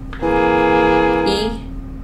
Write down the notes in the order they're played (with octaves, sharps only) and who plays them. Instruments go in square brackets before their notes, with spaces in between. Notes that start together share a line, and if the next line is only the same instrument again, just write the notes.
[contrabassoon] E3 [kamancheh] A#3 G#4